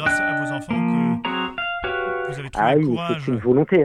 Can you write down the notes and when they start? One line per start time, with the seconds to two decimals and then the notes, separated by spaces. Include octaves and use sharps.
0.06 D4 D#5 G5 F#6
0.71 F3 A#3
1.25 F#3 C4 G#4 C#5 A#5
1.58 F5
1.84 F#4 G4 B4 C#5 F5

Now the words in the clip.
grâce à vos enfants que vous avez trouvé Ah oui, c'est une volonté.